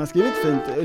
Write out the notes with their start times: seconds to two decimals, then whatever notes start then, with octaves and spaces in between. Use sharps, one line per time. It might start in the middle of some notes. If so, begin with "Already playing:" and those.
Already playing: E4
0.19 D#4 A4
0.28 E4
0.36 F#4
0.44 F4
0.53 G4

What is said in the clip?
har skrivit fint, eh,